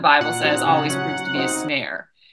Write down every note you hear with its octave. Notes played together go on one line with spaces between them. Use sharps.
A#2 F#5
F3 C4 D#4 F#4
C#3
F#3 C#4
F#3
C4 D#4